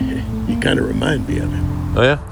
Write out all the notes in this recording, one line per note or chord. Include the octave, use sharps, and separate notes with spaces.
A#1 A2 C4
A3
A#3
C4
F1 F2 C3 D4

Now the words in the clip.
you kind of remind me of him. Oh yeah?